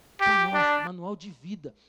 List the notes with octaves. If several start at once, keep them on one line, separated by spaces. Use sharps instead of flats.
G4
D4